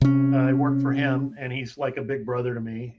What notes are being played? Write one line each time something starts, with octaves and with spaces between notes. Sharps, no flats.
C3 C#4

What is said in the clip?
I worked for him, and he's like a big brother to me.